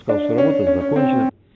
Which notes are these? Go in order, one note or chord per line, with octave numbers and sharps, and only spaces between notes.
D4
C#4
C#4
C#4
C4